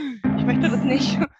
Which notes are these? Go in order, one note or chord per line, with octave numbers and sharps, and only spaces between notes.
F1 D#2 D3 G#3 C4
C4
G3 A#3
D4
C4
G3 A#3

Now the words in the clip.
Ich möchte das nicht.